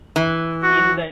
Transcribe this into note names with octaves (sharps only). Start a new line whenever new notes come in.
E3
F#4